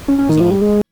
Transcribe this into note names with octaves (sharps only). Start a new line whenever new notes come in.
C#4
C#4
D#3
F3
G3
G#3